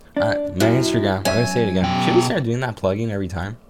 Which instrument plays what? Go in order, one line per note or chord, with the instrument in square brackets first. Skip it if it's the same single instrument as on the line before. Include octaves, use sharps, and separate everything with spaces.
[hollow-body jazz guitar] D4
[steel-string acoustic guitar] F#2 [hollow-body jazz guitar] E4
[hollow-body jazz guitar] F#2 C#5 E5 [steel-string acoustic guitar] G#5
[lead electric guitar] B2 G5